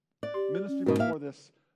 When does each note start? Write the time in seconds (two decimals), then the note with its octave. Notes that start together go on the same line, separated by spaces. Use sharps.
0.23 D5 F#6
0.34 G4 C6
0.55 F6
0.68 C#4
0.86 G#2 B2 F#4 A#4 D#5
0.98 A#3 E5 F5